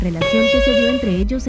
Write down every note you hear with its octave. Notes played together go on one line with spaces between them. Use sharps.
C#5